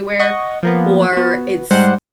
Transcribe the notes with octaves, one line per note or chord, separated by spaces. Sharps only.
D#5 F#5 C#6
F3 A#3 B3
B3 F#4
G#2 G3 G#3 C5 F#5